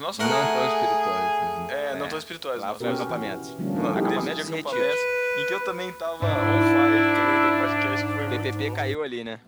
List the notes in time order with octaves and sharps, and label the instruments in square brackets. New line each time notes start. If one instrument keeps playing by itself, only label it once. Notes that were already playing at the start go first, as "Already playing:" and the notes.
[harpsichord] A3 A#4 F#5 [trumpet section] G#4
[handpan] B3 C#4 F#4 G4 A#4
E3
D3 F3 G3 A#3 C#4 D4
D#3 E3 A3 C#4 D#4 A#4
G#3 B3 D#4 E4 G4 G#4
[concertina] B4
[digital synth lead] G#2 [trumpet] D4 [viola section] E4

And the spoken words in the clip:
O nosso. Não tão espirituais. não. É, não É, tão espirituais, Lá nosso, Acampamentos e de acampamentos, em que eu também tava on fire também naquele podcast que foi muito PPP caiu ali, né?